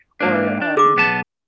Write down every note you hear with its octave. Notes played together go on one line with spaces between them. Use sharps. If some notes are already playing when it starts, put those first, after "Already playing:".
G#2 A#3 D4
D4
D3 G#4 D6
B1 B3 A5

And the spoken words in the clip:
or um